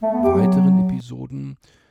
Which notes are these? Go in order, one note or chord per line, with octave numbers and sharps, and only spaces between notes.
A3
B3
G4
F#3